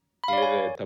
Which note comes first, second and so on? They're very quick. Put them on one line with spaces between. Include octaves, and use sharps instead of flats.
B5 F5 D5 C#5 G#5